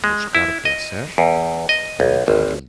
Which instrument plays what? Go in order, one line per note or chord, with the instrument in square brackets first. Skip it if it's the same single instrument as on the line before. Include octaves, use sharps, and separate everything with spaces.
[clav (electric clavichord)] G#3
E4
D#5
E2
D#5
B1
G#1